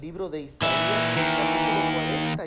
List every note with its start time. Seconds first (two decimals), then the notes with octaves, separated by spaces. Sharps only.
0.62 A#2 E3 E5
1.17 D#2 D#3